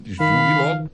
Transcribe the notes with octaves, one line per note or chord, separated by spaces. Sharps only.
D#3 F5 B5